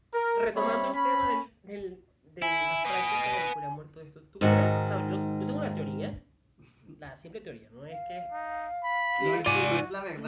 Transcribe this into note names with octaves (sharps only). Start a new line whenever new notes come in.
A#4
G3 C4 C#5 E5 B5
C#4 B5
E4 G#5
B4 D#5
G#2 D#3 F#4
F5
D#4
B5
G#2 F4 F#4 D5 G#5